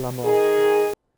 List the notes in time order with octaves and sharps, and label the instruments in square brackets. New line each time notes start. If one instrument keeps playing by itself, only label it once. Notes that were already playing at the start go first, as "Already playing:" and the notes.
[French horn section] D#3 G#4